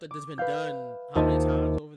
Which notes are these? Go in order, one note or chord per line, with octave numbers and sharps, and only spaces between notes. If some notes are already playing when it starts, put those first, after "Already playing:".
D6
B4 E5 F5 G6
D#2 F4 C5 D#5 E5 A5